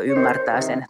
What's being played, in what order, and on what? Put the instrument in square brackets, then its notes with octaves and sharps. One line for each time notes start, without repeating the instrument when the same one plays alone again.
[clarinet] C#5
[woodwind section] C3 D#3 [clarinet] C5
[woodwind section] C3 D#3